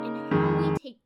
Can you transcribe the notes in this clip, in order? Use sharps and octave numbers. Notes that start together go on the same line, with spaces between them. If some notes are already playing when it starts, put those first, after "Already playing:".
Already playing: C#3 A#3 D#4 A#4
F2 D#3 G#3